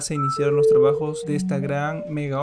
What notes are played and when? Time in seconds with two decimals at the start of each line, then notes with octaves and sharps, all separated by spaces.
0.15 E6
0.36 A4
0.91 A#4
1.23 F#3
1.62 D5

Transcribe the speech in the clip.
se iniciaron los trabajos de esta gran mega